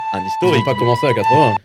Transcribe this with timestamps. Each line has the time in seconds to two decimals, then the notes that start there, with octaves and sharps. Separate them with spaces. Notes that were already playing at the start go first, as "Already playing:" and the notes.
Already playing: A5
0.43 B5
1.21 A5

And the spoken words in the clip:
un Ils historique. n'ont pas commencé à 80.